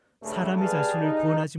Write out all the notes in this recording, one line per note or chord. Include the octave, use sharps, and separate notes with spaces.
G2 C#3 A3
G4 G#4 B4 D5 F5 A5
D#4